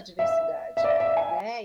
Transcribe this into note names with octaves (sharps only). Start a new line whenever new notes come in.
E5
E5
D5
E5
G#5